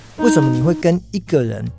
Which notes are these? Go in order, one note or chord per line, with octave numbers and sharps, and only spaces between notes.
D#4